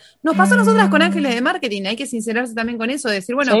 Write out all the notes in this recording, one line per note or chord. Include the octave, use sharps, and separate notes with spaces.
G3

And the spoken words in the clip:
nos, pasó nosotras con Ángeles de Marketing, hay que sincerarse también con eso, decir, bueno,